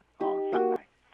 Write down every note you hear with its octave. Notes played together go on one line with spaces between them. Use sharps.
D#4 G4
A#3 F#4